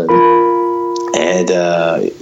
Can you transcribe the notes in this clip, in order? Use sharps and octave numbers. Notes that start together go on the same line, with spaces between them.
F4 A#4 B5